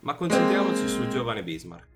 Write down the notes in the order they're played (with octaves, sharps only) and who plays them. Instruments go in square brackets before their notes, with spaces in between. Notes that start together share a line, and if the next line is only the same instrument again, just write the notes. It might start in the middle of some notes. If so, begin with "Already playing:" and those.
[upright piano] G#3 A#3 C4